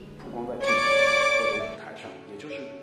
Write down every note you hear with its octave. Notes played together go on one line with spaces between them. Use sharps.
C#5 D5 D6